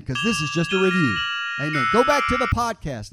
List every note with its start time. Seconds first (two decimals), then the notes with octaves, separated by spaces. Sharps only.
0.15 D6 G#6 E7 F7 G7
0.69 F6 G#6 D#7 E7 G7
0.91 A#6
1.16 F6 E7 F#7
1.73 E6 F#6 C7 C#7
2.10 D6 F6 D7